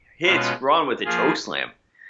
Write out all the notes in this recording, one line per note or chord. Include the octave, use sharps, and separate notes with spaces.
B2 G#3 C#4 F4 B4
F3 A#3 F4 G#4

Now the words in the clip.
hits Braun with a choke slam.